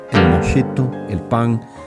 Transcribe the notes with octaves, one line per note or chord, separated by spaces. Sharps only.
G2 D3 G3 A#3 B3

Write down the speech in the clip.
el mochito, el pan,